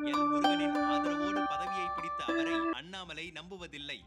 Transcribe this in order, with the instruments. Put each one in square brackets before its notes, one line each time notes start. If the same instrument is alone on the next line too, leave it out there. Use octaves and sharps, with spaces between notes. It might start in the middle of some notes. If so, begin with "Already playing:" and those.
Already playing: [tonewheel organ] D4
[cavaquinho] D6
G5
D5
D5
G5
D5
D6
[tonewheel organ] E4 [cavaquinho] D5